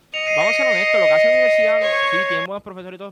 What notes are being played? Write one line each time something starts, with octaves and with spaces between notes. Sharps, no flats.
D#5 C#7 F7
C7 D#7
D#5 A#6 C#7
A#6 C#7
D#5 C7
C#5